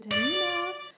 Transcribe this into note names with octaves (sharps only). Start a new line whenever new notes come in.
D5